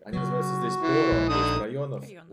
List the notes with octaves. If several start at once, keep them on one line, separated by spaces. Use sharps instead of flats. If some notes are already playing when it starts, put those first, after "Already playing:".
C#3 F#3 F#4
E3
A#1 G#3
D3 D#4 D#6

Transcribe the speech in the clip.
Они называются здесь Боро, то есть районов, районов.